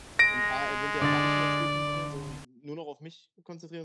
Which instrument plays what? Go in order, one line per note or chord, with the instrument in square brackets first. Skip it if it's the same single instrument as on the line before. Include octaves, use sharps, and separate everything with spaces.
[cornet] G#3 [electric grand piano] A#6 D7
[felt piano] D3 A6 [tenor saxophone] D5